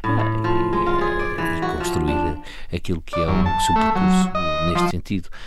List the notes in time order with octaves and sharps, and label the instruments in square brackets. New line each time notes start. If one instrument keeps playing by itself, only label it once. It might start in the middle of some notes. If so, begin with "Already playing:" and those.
[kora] A2
A2
F3
G#3
F4
G#4
D5
E3
F#4
F3
D4
[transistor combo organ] D5
F#2
A5
A3
F#3
D#5
F3